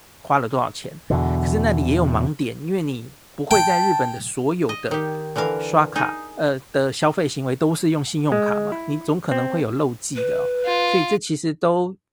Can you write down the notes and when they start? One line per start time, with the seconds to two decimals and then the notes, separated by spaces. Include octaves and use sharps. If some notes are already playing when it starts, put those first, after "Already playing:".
1.10 E2 B2 D3
3.51 G5 A5
4.69 D#5
4.91 D#3 G4
5.36 D3 E3 A#4 F5
5.96 D#4 G#4
8.32 G#3
8.72 E4
9.32 C4
10.16 B4
10.65 F4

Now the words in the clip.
花了多少钱？可是那里也有盲点，因为你不会在日本的所有的刷卡呃的消费行为都是用信用卡嘛，你总可能会有漏记的哦。所以这其实都